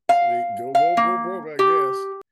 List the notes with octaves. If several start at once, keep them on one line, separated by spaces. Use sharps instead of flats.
F5
F5
A#3
G4